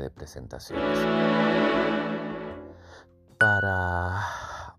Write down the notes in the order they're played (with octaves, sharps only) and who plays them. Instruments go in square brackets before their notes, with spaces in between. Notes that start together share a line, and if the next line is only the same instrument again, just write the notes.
[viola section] E3 A3 C#4 D4 E4 F#4
[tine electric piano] F#6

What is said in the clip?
de presentaciones. Para